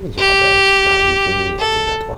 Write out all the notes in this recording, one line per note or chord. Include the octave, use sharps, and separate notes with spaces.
G4
A4